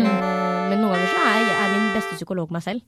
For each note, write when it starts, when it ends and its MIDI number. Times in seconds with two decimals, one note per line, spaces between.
0.03 0.20 60
0.03 2.13 69
0.03 2.13 77
0.21 0.72 62
0.94 2.15 67